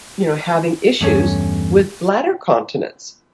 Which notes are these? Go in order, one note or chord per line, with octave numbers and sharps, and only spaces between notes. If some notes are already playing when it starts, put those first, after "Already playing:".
E2 G2 A3 C#4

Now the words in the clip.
you know, having issues with bladder continence,